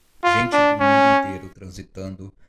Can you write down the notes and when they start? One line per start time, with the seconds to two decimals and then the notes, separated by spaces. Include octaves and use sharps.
0.24 F4
0.52 D4
0.80 C#4